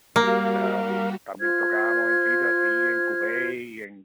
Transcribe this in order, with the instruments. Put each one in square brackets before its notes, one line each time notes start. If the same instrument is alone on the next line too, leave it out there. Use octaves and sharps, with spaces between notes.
[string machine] G3 F#4 G4 [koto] A#3 [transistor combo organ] A#4 F5
[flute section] F4 C5 F6 G#6